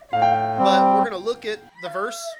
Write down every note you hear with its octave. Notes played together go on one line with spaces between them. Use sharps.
A2 F5
G5
F5
G3 C4